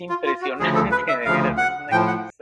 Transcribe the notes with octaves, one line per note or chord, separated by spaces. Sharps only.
F4
F4
F#4
D2 C#3 F3 G#4
A4
B4
E5
D2 C#3 F3 F5
F#5
A2 F3 G5
F#5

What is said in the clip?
impresionante, de veras, es, una, es